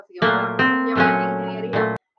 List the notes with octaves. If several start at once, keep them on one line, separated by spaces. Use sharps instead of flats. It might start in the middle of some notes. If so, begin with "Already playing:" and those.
A#2 F#3 A3 A#3
C4
A#2 F#3 A3 C#4
A#2 A3